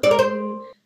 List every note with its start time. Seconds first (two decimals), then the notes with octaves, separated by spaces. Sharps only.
0.03 D5
0.11 A#4
0.19 C5